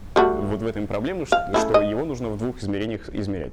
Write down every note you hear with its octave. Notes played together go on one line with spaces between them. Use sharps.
G3 A3 F#4
F5
C#3 A3 E4
D#5